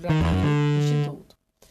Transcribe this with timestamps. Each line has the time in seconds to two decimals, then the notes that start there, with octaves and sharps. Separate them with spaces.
0.09 D#3
0.21 E2
0.32 F#2
0.44 D3